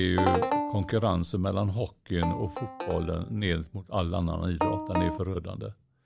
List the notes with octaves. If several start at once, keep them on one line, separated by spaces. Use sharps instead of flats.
D4
C4
A#3
C4
D4
D4
C4
F3
G3
D#4
D#4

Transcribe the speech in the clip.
ju konkurrensen mellan hockeyn och fotbollen ner mot all annan idrott, den är förödande.